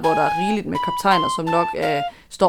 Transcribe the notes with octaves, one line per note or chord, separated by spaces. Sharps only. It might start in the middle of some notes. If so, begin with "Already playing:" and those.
G#5
B5
C6
A5
F5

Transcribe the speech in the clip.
hvor der er rigeligt med kaptajner, som nok uh, står